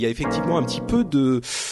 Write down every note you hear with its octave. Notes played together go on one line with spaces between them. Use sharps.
B1 A#3 C#4 C5 A#5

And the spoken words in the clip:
y a effectivement un petit peu de,